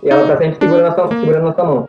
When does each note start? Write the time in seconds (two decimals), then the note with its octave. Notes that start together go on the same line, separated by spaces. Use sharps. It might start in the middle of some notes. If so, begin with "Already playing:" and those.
0.11 D#4
0.61 D4
1.11 A#3